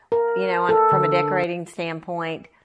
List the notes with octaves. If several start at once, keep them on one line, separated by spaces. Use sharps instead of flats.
A#4
A4
D3